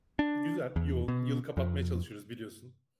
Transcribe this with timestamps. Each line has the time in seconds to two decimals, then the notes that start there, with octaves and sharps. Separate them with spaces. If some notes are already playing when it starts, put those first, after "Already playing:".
0.19 D4
0.76 E2
1.08 B2
1.57 F2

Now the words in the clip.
Güzel, yoğun. Yılı kapatmaya çalışıyoruz biliyorsun.